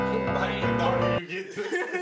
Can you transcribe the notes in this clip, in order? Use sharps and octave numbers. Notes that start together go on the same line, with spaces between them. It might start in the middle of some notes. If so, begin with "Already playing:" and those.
Already playing: C2 B4
C2
A#2 B4
C5
A#2
D5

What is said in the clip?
like the darker you get, to, the